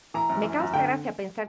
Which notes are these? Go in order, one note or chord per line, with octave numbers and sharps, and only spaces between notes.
E3 A#5
F#2
E3
F#2
D3 G5